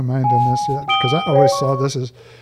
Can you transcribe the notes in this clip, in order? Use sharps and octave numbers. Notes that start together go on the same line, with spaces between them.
G#5
G5 D#6 D7 G7
C5 C#5 G5
C#6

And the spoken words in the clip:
mind on this yet because I always saw this as